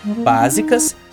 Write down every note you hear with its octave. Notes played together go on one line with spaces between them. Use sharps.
G#3
A#3
C4
C#4
D#4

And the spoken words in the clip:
básicas,